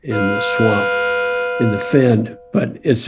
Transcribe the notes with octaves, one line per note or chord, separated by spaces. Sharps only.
B4 F5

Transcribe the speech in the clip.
in the swamp, in the fen, but it's,